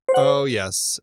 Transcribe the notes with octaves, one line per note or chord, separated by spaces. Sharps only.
C5
F#5
C5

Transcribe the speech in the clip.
Oh yes.